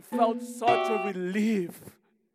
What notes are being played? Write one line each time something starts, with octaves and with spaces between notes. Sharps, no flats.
A#3 B3 B4
F#4 G4 E5